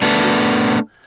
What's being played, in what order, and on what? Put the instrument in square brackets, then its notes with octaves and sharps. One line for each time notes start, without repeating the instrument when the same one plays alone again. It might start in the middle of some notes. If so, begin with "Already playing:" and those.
[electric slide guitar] A3 B3 D4